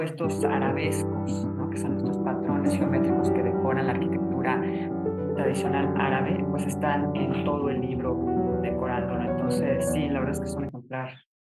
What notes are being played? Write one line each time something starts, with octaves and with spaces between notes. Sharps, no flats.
G2 G4
E3 A4
G3
B4
G2
G2 G4
E3
G3
G2
G2
E3
G3
G2
G2 F#4
E3
F#4
G3
E4
G2
F#2 D4
E3 D4
G3 E4
F#2 F#4
F#2 G4
E3
G3
F#2
F#2
E3
G3
F#2
F#2 G4
E3
G3
F#2
F#2 A4
D3 B4
A4
G3
A4
F#2
G4
F#2 F#4
D3
G3
F#2
F#2
D3
G3
F#2
F#2 D4
D3
G3 E4
F#2
E2 F#4
B2 G4
F#3 F#4
E2
E2 E4
B2 G4
F#4
F#3
B4
E2
E2 D5
B2
F#3 D5
E2
E2 C#5
B2
B4
F#3
C#5
E2
C#5
E2 D5
C#3
G3
E2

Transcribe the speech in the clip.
estos arabescos, ¿no? que son estos patrones geométricos que decoran la arquitectura tradicional árabe, pues están en todo el libro decorándolo. Entonces, sí, la verdad es que es un ejemplar